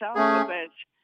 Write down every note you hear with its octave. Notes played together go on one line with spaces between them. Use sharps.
A3 C#4 G#4